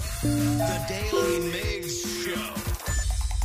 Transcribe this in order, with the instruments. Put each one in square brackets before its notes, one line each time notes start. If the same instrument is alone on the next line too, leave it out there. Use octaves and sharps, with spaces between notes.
[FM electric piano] A#2 D4
[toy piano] E5 G#5
[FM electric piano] F4 [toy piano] G4 B4